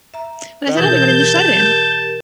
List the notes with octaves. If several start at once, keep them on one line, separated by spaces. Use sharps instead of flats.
E5 A#5
B2 E3 G4 A#4 A5 G6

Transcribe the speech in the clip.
Men jeg kjenner jeg er veldig nysgjerrig.